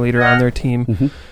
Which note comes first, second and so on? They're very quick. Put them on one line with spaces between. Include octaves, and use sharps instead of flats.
G#5 D#5 F#5 F6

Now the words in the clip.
leader on their team, Mm-hmm.